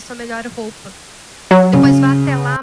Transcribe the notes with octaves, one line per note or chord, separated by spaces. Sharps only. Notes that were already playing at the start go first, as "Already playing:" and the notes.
F#3
C#3